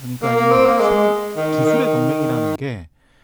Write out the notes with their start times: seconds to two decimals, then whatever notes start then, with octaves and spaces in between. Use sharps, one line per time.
0.22 A#3
0.36 A#3
0.51 C4
0.65 A#3
0.80 G#3
1.37 D#3
1.66 D#3